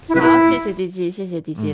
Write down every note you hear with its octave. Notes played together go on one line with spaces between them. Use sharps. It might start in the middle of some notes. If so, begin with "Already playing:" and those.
E4
B4
E4